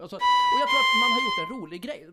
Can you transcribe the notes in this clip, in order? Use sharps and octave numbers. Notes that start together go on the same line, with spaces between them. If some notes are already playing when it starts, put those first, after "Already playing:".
B5
C6